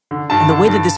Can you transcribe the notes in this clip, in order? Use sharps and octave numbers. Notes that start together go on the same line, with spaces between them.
D3
G2 A5
D3
G2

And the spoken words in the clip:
And the way that this